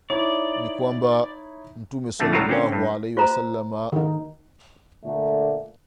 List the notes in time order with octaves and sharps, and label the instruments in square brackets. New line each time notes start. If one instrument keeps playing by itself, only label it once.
[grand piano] D#4 E4 C#5 [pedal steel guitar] D5
[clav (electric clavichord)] F2 D3 A3
C#2 A2 F#3 G3 F4 A#5
D3 C4 C#4
G2
[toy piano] F4 C5 A#5
[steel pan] D#3 D#4
[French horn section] A#2 D3 A3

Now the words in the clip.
ni kwamba mtume salllahu alaihi wasalama